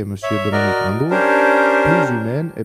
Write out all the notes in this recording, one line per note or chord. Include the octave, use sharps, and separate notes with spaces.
C#5 E5
F#4 A#4 D5 D#5
C#4 D4 G4 A#4 C5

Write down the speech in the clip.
M. Dominique Rimbaud, plus humaine et